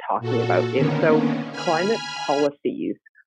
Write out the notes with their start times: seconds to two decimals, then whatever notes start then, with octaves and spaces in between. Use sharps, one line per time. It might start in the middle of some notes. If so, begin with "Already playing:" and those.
0.19 A#2 F#4 A4
0.74 D3 D#3 A#3 B3 C#4
1.52 G#5 B5 F6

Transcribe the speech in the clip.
talking about. It's so climate policies